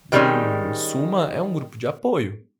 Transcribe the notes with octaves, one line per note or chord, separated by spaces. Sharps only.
B2 D#3 G3 G#3 C4 C#4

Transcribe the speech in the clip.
em suma, é um grupo de apoio.